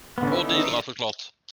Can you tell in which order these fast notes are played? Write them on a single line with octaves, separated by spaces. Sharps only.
B3 D3 C#4 E4 D#4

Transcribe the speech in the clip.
Och Didra ni- såklart.